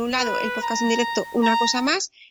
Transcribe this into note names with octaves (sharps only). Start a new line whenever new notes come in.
B4
A#5
A#5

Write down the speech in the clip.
un lado el podcast en directo Una Cosa Más